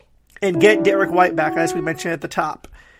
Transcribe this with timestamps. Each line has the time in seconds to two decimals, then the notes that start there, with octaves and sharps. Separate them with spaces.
0.55 G3 D4 E4
1.45 F#4